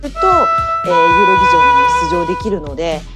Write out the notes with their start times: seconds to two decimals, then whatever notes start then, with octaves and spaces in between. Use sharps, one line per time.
0.17 E5
0.91 B4